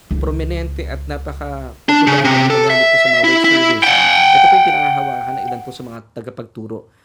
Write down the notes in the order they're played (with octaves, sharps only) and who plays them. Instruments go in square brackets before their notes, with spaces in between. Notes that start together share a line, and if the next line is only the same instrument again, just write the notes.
[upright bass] C#2 E4
[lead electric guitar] D4
C#3
C3
A4
E5
E4
E4
[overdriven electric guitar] F#5 G5